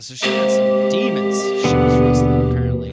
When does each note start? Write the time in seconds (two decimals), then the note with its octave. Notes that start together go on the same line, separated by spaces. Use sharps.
0.22 C3 G#3 A#3 G4
1.64 D#2 B2 D3 E3 B3